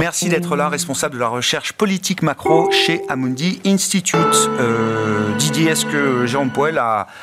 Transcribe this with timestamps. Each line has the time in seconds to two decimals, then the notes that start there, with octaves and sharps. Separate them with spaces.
0.22 F3
2.45 F4 G4 G5
4.14 D2 B3 A4 F#6